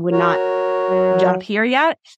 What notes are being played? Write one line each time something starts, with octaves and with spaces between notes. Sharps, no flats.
F#4 A#4 C#5
F#3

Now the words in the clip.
would not jump here yet.